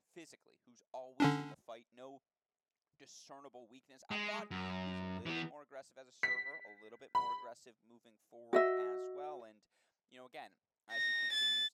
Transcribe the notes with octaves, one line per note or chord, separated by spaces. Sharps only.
D3 C#4 D4
G#3
F#2
E3 B3
B6
B5
F#4 D#5 E5
A#6
A6